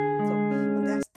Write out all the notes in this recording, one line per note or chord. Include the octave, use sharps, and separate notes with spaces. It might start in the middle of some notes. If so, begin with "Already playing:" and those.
Already playing: D3 G#4
G#3
C#4
C#4